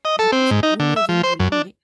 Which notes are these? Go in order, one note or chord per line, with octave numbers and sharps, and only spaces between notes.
D#5
A4
C4
G#2
D#4
D3
E5
F3
C5
F#2
D4